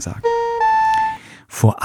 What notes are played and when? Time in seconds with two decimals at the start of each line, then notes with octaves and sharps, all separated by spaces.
0.25 A#4
0.61 A5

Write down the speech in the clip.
sagen. Vor